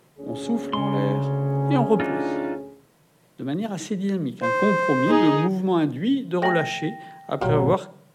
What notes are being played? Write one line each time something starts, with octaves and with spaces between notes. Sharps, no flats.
D2 C#4 G#4
C#3 C6
D4 D#4 F4
C5
D#4 G#4
A3 G5 G#5 A#6 F#7
G#1 B2 F#3 F4 G4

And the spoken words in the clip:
on souffle en l'air et on repose. De manière assez dynamique, un compromis de mouvement induit, de relâcher après avoir